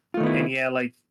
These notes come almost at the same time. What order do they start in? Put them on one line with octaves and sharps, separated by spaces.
F4 A3 D#3 B3 E4